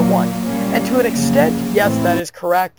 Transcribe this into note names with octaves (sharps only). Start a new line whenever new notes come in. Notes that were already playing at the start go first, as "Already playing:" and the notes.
Already playing: A#2 F#3 A#3
A#2 G3 A#3 C#4
F2 C#3 F#3 A#3
A2 E3 A3 C4 E4